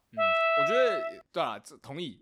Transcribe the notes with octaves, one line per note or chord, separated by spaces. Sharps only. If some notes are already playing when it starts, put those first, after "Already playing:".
E5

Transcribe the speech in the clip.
嗯，我觉得对啊，同意。